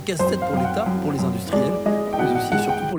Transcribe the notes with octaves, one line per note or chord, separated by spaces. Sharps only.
F#2 C5
F5
F#2 G5
F#5
F#2
F#2
G#3 D5
G#3 D#5
G5
B2 F#5
F#5
G#3 F#5
G5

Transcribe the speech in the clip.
casse-tête pour l'État, pour les industriels, mais aussi et surtout pour